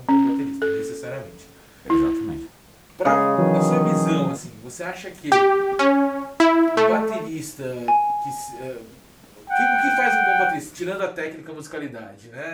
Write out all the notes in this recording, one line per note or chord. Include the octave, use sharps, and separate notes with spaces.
C#4
A4
E4
C#3 G#3 G#4
D#3 E3 F#3
G4
C#4
E4
A3
G#5
F#5 G5